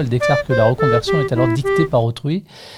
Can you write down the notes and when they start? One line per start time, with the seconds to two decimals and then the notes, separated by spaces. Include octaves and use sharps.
0.20 D5
0.50 C5
0.78 A4
1.07 G4
1.35 E4
1.64 G4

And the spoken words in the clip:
Elle déclare que la reconversion est alors dictée par autrui.